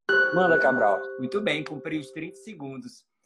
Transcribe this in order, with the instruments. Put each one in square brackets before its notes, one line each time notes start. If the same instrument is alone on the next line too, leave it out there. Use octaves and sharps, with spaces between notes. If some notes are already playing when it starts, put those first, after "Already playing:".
[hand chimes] G4 C5 [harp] F#6